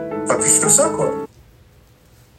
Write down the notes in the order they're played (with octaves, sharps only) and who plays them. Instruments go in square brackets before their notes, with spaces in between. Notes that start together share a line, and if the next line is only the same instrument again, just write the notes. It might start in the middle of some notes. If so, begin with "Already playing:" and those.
Already playing: [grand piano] D#3 A3 E4 B4
G#2 A4
A3
A4
D#3
G#3 G#4
D#3 A4
C#4 A4